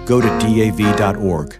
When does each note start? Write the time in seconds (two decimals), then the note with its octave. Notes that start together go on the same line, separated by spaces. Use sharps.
0.20 G#2 F3 A#3 C4 D#4
0.81 G#2 F3 G#3 A#3 C#4 F4